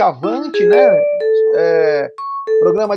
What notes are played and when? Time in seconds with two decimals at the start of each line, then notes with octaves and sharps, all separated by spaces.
0.23 E4
0.54 G#4
0.73 D5
1.20 A4
2.18 C#6
2.47 A4